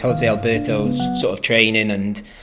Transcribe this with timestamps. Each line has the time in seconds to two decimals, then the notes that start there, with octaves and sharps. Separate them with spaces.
0.10 D#3 F5
0.24 G#2
0.40 G#2
0.55 D4
0.70 C#3
0.85 B3
1.00 F#3 F#5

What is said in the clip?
Jose Alberto's sort of training and